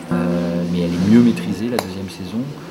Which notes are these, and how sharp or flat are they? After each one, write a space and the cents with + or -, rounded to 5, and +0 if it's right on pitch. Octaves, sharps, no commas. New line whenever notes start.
F3 +0 B3 -20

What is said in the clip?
mais elle est mieux maîtrisée, la deuxième saison.